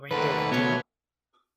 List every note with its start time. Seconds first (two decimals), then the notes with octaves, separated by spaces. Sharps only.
0.11 D#3 A3 A#3 A4 B4 C5 F#5
0.52 B2 B3 C#5